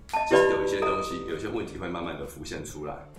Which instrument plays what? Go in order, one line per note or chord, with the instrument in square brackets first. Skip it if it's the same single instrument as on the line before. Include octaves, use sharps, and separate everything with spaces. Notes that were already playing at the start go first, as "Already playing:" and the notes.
[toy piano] D#5 A5
E4 G4 B4 D5 D#5 B5
A4 D#5 A#5